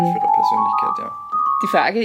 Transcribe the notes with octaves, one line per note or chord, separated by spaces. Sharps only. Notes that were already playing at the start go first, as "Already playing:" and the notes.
Already playing: G5 G#5
G#5
A5
B5
C#6
D#6
D6
D#6
D6
C#6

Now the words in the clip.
Anführerpersönlichkeit, ja. Die Frage